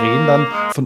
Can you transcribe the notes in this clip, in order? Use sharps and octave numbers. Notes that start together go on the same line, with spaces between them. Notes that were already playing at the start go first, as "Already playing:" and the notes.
Already playing: A#3
G#3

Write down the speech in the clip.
reden dann von